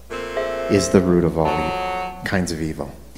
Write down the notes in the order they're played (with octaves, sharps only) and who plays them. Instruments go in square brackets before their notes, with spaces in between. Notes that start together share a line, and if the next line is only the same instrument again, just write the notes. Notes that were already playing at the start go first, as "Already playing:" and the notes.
[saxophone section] A#2 A3 C4
[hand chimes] G#4 C5 E5
[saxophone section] F2 F#3 [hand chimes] A5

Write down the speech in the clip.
is the root of all kinds of evil.